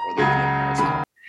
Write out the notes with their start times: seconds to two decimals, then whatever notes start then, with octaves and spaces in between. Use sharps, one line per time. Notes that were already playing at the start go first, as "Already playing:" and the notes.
Already playing: A#5
0.17 C#2 C#3 F#3
0.78 D#2 C#3 F#3 B5